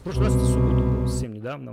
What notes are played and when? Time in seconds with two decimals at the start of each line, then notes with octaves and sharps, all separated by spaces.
0.11 C2 B2